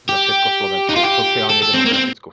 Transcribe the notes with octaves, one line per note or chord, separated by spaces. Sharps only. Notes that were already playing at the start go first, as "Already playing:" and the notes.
G4
D#4
F4
G4
A4
A4
C4
A#3
C4